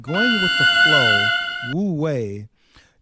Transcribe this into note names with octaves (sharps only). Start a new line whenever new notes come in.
F5 F#6